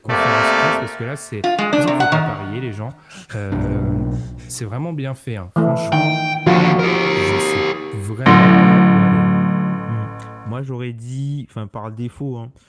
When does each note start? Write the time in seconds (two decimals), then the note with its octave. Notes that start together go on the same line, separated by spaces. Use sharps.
0.10 C3 A3 A#3 D5
1.44 F4
1.58 G#3
1.73 D4
1.87 C3
2.00 F#5
2.12 D#3
3.52 B1 D4
5.56 E3 A3
5.93 D#3 G5
6.47 D#2 D3 F3 F4 F#4
6.79 G4 A#4
8.26 A1 D2 F#3 C6 A#6